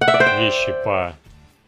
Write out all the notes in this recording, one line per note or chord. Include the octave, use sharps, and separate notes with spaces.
F#5
E5
D5
C5
G5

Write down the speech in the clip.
вещи по,